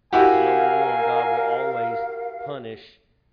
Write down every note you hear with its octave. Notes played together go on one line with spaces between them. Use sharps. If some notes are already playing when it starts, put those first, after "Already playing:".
E4 F#4 G4 A#4 F5 G#5